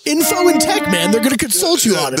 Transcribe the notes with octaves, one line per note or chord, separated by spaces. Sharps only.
D#4 F5
D4